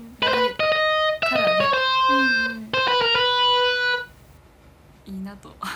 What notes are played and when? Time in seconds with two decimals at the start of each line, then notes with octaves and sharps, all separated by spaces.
0.23 B4
0.28 C5
0.34 B4
0.60 D#5
0.72 D#5
1.23 E5
1.36 D#5
1.47 D#5
1.61 C#5
1.73 C5
2.74 C5
2.88 B4
3.02 A#4
3.15 B4